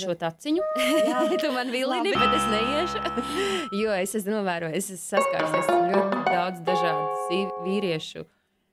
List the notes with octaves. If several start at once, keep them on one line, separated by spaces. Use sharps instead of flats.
D#5
C#2 D#6 E6 E7 G7
C#5
D#3
C#5
F4
G3
B3
F#5
G4 G#4 C5 F#5 G#5 C#6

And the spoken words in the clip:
šo taciņu. Jā, tu man vilini, bet es neiešu. jo es esmu novērojis, es esmu saskārusies ar ļoti daudz dažādu vīriešu